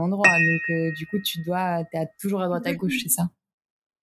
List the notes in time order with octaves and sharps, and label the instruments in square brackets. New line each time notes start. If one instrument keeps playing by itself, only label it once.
[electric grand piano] A#6 D#7 E7